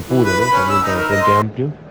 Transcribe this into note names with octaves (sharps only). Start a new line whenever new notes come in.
E3
B4
B5
C#4
E6
D#4
A#4
D#5
C6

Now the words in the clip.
puro, ¿no? También para el Frente Amplio